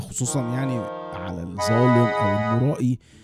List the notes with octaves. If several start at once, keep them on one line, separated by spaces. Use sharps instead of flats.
D#3 F3
G#4 D#5 F#5 B5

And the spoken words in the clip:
خصوصا يعني على الظالم أو المرائي